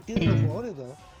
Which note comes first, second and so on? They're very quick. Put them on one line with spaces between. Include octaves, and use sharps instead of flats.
G3 E3 A2 C#3